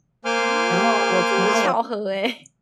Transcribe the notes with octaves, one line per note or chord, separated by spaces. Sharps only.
A#3 C5 G#5 C6 D6 F6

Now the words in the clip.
啊，然后我真是然后我巧合哎，